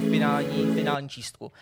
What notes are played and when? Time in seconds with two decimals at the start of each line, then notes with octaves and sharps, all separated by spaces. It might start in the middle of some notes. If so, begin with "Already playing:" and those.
Already playing: E3 A3 C#4 G#4 B4